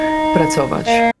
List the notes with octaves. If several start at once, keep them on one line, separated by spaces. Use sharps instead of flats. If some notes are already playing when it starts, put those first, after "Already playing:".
Already playing: D#4
A#3